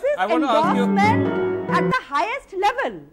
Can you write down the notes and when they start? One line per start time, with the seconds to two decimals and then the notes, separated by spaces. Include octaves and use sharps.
0.64 E3 G3 D4
1.03 G#2 F#3 G#3 C#4
1.25 E4 F#4 A#4
1.69 F3 F#3 B4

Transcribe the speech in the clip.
I want to ask you. At the highest level.